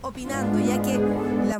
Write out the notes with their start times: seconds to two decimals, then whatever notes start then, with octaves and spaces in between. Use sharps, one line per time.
0.21 G#2 G#3 B3 D4 F4
0.49 F4
0.77 G#4
1.05 A4